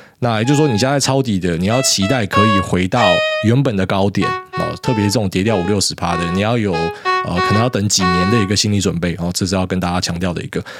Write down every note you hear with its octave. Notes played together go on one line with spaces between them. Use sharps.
G#5
E5
E5
C#5
D#5
F#4
F#4
A4
G#4
F#4
G#4
F#4
F#4
F#4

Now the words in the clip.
那也就是说，你现在抄底的，你要期待可以回到原本的高点哦，特别是这种跌掉五六十趴的，你要有呃，可能要等几年的一个心理准备哦，这是要跟大家强调的一个。